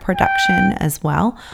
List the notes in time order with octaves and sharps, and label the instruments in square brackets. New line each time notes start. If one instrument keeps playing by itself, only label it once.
[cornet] G5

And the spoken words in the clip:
production as well,